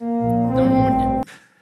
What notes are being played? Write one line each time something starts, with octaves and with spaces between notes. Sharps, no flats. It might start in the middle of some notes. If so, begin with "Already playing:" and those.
Already playing: A#3
A#1 A#2
A#1 A2 C4
A1 G2